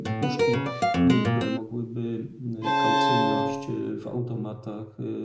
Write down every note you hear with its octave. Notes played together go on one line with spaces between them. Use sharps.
A2
B3
A#4
C#3
D5
F5
F2
G#3
A#2
C4
C#3 C5 A5